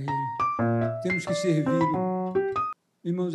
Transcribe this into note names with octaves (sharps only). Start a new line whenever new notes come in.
A#5
D6
A#2
E5
C7
D5
C4
B5
F#3
G4
D#6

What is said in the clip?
Ele, temos que servi-lo. Irmãos,